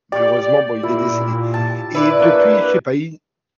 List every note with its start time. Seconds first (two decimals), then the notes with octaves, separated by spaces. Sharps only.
0.12 G4 D5 C#6
0.83 A#2 E4
1.54 A5
1.95 E4 B4 D5
2.19 A#3 D4 C#6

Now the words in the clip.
Malheureusement, bon, il est décédé. Et depuis, je sais pas,